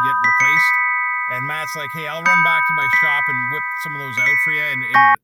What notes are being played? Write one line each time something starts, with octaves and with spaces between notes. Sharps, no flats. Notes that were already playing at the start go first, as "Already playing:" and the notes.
Already playing: B5 D#6 G6
B6
C#7
B6
B5 D#6 G6 C#7
C#7
B6
C#7
B6
G#5 C#6 G6 A#6